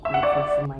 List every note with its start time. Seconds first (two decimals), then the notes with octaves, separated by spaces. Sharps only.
0.05 E5
0.14 F#5
0.23 D5